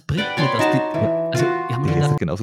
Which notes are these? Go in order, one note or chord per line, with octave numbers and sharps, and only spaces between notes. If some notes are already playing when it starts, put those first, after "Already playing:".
B4 D5 F#5 G5
C#5 D5 B5 C6
D#4 F#4 A5
E3
F4 F#4
D3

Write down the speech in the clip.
bringt mir das? Die, ja. Also, ich habe mir gedacht, genauso